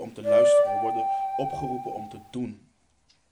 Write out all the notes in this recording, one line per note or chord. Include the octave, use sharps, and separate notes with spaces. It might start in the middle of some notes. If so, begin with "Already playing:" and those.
D5
G5